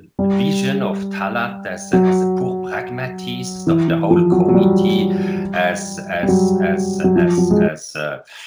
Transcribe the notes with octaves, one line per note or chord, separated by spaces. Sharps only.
G3
F#3
E3
E3
F3
F#3
F#3
G3
G3
F#3
F#3
F3
F#3
G#3